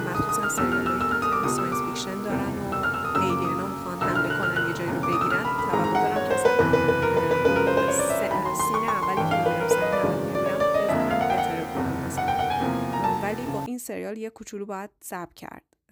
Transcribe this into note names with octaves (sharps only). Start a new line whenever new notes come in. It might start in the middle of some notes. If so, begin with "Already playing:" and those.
Already playing: C2 C3 D#3 G#3 F#6
D#6
D#6
F6
E2 B2 G3 E6
F6
E6
E6
F6
D#6
D6
C#2 B2 G3 D#6
E6
D6
F#1 E2 C3
E6
F6
E6
D#6
F#2 C#3 F#3 A#3 E6
D6
D#6
E1 D2 D3 E6
F6
F#6
F6
F#6
E1 E2 C#3
D6
D#6
E6
F6
B5
B5
G#1 G#2 E3 G#3 A#5
A#5
F#5
C#5
C5
B4
F#1 E2 C3 E3 B4
B4
B4
A#4
B4
B4
F#2 C#3 F3 G#3 B4
A#4
C5
C5
C#5
D5
E5
D#2 D#3 F#3 B5
C6
C6
C#6
C#6
C6
A1 G2 E3 G5
F5
B4
A#4
B4
D#5
D5
G#1 F#2 C#3 E3 G#3
D5
C#5
D5
D#5
F2 D3 F3 A#3 E5
E5
F5
F#5
G5
F#5
F#1 E2 C3
F#5
G5
F#5
G#5
E2 C3 F3 A#3
A#5
A5
C#3